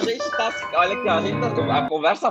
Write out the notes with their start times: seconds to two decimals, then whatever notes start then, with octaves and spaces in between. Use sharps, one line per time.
0.20 D5
0.33 F#6
0.50 C#7
0.62 C6
0.77 D#7
0.89 B3
1.07 G#2
1.19 D3
1.32 A#2
1.44 G#4
1.57 G#1
1.71 F5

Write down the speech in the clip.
gente tá se. Olha aqui, ó, a, gente tá, a conversa